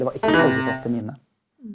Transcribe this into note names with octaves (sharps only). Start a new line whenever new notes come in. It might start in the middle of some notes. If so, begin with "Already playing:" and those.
A3
D#4
E3
C3